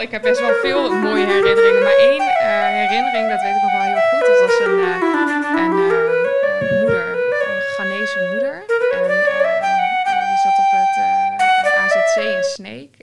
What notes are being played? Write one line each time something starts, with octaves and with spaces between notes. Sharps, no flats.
B4
C#5
A#4
F#4
E4
F#4
D4
F#4
G4
A#4
A#4
B4
C#5
G5
F#5
E5
F#5
G5
F#5
E5
F#5
G5
F#5
G5
F#5
E5
B4
A#4
G4
F#4
E4
D4
D4
D4
E4
G4
A#4
B4
C#5
D5
C#5
A#4
B4
D5
C#5
A#4
B4
C#5
C#5
D5
C#5
D5
E5
G5
F#5
G5
F#5
G5
F#5
D5
E5
C#5